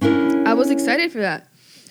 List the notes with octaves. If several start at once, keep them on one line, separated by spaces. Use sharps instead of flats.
C#4 D4 E4 A#4